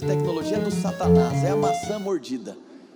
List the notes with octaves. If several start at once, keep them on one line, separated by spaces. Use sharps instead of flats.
D3
A#4
D#4
G#3
F#3
C#5
F2
F4
C#3
D3
F5
F#5